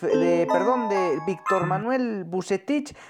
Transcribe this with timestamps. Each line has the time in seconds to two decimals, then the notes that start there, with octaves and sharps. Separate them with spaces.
0.10 C4 A4 C5
0.49 D#5 A5 B5
0.95 G#5 C#6
1.46 C6 D#6 E6 A6
1.62 D#3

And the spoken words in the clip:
de perdón de Víctor Manuel Bucetich